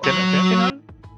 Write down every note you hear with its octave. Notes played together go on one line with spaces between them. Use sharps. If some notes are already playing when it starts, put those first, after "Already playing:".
F#3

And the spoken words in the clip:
¿Tiene, ¿Tiene final?